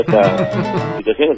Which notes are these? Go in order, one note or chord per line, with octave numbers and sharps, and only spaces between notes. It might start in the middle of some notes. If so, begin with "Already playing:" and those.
C#3 A3 F#4
G3 C#4 E4
D#5
B2 G#3
B3 A4
D3 D#3 E4